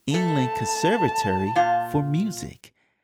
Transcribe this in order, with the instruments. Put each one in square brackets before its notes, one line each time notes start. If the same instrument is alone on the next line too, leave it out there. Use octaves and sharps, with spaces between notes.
[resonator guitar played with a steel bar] A3 A4 [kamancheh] A5
[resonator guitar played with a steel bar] A#2 F4